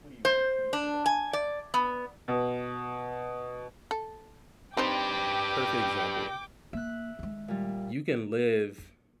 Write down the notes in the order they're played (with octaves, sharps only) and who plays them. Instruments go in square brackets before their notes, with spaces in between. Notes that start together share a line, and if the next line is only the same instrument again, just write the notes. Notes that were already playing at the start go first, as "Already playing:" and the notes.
[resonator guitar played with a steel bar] C5
D4
G#5
D5
B3
[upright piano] B2
[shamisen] A4
[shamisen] C4 D#4 C5 [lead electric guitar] G4 B4 [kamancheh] G5 D6
[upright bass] A#3 [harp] E5 F#6
[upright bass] D#3 G#3
[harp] A#2 G3